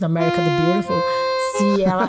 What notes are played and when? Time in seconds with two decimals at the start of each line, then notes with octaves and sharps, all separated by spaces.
0.20 F4
0.87 C5
1.54 G#4 C5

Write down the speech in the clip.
na America the Beautiful. Se ela.